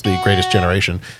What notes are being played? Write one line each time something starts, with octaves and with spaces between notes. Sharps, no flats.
F#4